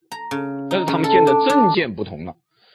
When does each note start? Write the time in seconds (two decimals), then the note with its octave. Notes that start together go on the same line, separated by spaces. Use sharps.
0.12 A#5
0.31 C#3
0.71 D#4
0.88 C#3
1.04 A4
1.27 D4
1.50 D4